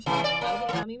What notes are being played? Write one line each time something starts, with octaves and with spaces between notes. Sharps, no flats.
C3 E3
D5
A#3
E3 A3